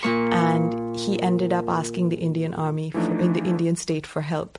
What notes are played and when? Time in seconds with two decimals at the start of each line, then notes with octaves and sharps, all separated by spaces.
0.03 A#2 A#3 C#6
2.94 E3 F3 A3 D4 D#4